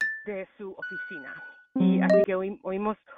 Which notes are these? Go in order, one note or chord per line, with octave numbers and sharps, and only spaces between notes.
A6
F#6
F#3 C4
G4 D#5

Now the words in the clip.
de su oficina. Y así que oímos